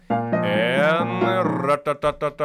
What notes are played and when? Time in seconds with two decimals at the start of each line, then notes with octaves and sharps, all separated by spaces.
0.10 A#2 F5
0.32 F3 D#5
0.55 F3
0.77 F3
0.99 A#2
1.21 A#2 F4
1.44 F3 D#4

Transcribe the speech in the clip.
en